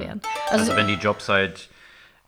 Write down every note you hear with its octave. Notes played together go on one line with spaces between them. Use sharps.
A4
D5
G5
D#4
E5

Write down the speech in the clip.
werden. Also, also wenn die Jobs halt